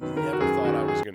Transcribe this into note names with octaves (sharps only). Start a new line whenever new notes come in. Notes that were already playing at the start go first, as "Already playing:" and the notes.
Already playing: F#2 D#3 F#3 B4
D#3 A#4
F#4
F#2 G#4
D#3 F#4
G#4